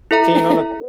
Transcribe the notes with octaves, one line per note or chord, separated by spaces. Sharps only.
E4 A4 E5 A#5